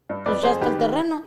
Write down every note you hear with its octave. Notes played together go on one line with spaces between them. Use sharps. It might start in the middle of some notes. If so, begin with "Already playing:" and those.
G2
F2 B4 D5
F2 G#4 C5
D#3 G4 B4
D#3